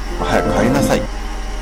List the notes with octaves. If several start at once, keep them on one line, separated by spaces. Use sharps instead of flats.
F3
A4
F2
A2 C5
A2
C5
A2